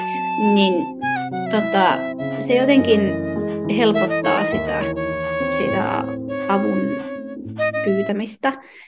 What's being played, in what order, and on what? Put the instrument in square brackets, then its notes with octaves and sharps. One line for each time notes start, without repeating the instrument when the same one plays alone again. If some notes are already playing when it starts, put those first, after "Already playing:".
Already playing: [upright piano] F#3 F#4 [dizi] A5
[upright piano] C4
F#4
C4
[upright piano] C3 [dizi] G#5
[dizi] F#5
[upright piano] F#3 [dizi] F#5
[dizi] E5
[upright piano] E4
C4
[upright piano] C#3 [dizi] E5
[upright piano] A3 [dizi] D#5
[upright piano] F#2
E3
G#3
E3
[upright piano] A4 [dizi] E5
[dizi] D#5
[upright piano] D#4 [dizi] C#5
[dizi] D#5
[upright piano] D#2 [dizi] E5
[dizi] D#5
[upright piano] E3 [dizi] C#5
[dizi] C#5
[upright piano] E4
C4
A2
C4
[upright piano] D#4 [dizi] C#5
[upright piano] C4
C#4
A3
A2
[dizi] D#5
[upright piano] C#4 [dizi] D#5
[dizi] E5